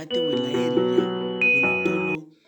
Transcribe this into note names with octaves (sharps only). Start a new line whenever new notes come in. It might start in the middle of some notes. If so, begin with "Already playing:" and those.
B3 F#7
B2
B2
F#3
F#3
B3
B3 D#7
F#2
F#3